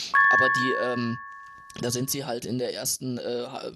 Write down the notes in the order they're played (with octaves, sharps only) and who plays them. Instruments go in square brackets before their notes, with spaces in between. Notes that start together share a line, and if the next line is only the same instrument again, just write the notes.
[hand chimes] C#6 G#6 A6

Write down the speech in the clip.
aber die ähm, da sind sie halt in der ersten, äh,